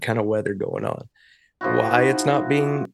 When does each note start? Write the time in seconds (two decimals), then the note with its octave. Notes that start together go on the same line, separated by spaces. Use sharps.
1.61 F3 E4 F#4
1.93 D#4